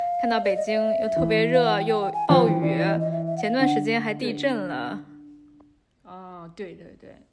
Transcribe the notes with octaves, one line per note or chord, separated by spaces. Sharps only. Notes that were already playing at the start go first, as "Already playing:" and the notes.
Already playing: F5
D5
D#5
E5
E3
F5
F#5
G5
G5
G5
G#5
F3 G5
E3 G5
E3 D5
D5
D#5
D#5
E5
E5
F#5
F5
D3 F#5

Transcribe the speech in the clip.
看到北京又特别热又暴雨，前段时间还地震了。哦，对对对，